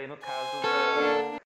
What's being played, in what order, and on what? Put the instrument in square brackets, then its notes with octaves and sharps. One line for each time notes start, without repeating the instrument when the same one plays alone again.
[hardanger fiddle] C5 G#5
[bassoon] B3 [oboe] C#4 [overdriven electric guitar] A4
[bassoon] D3 [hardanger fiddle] A#3 D4